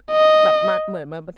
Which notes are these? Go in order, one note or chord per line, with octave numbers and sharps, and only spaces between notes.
D#5